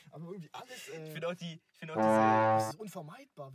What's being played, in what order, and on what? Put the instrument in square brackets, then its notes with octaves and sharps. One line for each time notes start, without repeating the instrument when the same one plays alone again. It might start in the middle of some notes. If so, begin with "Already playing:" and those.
[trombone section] A2